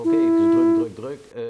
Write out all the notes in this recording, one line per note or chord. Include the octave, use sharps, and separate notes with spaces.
E4